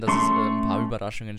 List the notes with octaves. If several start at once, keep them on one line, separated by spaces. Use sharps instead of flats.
A3 C#4 C6 C#6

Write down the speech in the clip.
dass es äh, ein paar Überraschungen